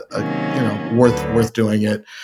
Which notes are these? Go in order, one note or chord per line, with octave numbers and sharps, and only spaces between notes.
C3 D#3 F#3 A#3 C#4
D2 D3 F#3 A4 B4